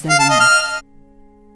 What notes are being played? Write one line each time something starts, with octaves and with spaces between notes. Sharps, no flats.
F5
A5
D#5
F6